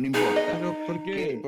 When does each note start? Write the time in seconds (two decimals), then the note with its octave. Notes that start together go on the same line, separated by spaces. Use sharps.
0.14 B3 D#4 G#4
0.36 D#5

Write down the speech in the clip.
no importa. Pero, ¿por qué?